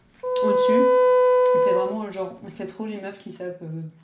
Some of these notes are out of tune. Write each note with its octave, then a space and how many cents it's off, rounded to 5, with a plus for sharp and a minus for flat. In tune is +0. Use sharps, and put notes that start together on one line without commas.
B4 +25